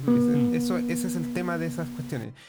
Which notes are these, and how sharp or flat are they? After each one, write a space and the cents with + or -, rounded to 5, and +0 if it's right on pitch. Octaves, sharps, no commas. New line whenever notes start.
B3 -40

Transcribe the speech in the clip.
Mm. Ese, Mm. eso, ese es el tema de esas cuestiones.